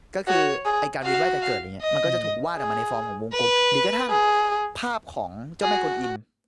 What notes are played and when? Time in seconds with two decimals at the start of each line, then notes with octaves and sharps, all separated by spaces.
0.27 F#4 C#5
0.65 G#4
1.04 F#4 F5
1.42 F5
1.81 D#5
2.57 G#4
3.33 B4
4.10 G#4
5.62 F#4 G#4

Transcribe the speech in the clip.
ก็คือไอการเวียนว่ายแต่เกิดอะไรเงี้ยมันก็จะถูกวาดออกมาในฟอร์มของวงกลม หรือกระทั่งภาพของเจ้าแม่กวนอิม